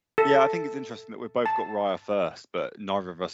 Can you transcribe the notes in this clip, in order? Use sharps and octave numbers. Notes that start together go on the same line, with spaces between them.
A4
A5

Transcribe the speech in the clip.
Yeah, I think it's interesting that we've both got Raya first, but neither of us